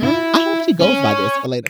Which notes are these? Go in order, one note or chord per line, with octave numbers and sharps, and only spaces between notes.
E4
C#4